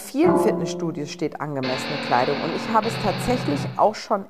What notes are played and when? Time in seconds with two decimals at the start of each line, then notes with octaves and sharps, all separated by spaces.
0.24 F3 G3 E4
1.64 A#3 C#4 A4 C5
2.84 E2 C3 F#3 G3 A4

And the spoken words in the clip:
vielen Fitnessstudios steht angemessene Kleidung und ich habe es tatsächlich auch schon